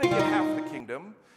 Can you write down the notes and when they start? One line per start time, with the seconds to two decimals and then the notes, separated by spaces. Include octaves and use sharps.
0.03 F4
0.11 G3
0.19 D#4